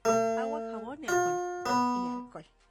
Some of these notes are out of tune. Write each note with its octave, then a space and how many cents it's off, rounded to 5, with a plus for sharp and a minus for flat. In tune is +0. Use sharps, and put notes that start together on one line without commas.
A3 +45
F4 +30
B3 -5